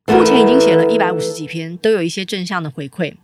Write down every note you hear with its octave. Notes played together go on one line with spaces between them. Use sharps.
E3 A3 B3 E4 A#4